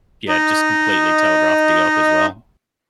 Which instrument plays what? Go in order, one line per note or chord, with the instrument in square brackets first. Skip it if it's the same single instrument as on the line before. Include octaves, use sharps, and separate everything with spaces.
[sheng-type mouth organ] D#4 D#5